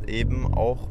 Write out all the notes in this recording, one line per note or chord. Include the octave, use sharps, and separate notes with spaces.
F#1
F#1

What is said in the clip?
eben auch